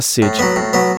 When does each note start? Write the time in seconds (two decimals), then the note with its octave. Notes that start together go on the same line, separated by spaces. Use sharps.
0.22 A2
0.39 F#3 B3
0.56 A2
0.73 F#3 B3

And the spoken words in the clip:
sede.